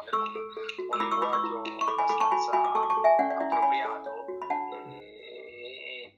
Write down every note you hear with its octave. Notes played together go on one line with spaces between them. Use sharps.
A4 C#6 E6
A4
A4
F#4
E6
E4 B5 D6
C#6 E6
B4 B5 D6
C#6 E6
E4
E4
C#6
A4 B5 D6
G#5 B5
A4 B5 D6
A5 C#6
F#4 G#5 B5
F#4 G#5 B5
D6
A4 A5 C#6
D6
A5 C#6
A4
E5 G#5
C#4 D5 F#5
D5
E4 D5
G#5 B5
C#5 G#5 B5
A4
C#5
F#4
B5
D4 F#5 A5
B4